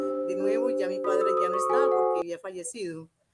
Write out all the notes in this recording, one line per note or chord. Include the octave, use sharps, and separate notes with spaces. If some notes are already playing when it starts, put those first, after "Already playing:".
Already playing: D4 G4 C5 E6
D4 G4 C5
F#4 A4 C5 D#6
E6
D#6
C#6
F#4 A4 C5 G#5
F#5